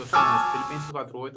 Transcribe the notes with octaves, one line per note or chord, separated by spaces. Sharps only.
G#5 A5 C#6 D6 E6 F6